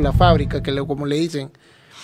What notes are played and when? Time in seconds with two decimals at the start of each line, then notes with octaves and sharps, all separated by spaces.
0.02 D#3
0.14 A#2
0.26 F3
0.38 E3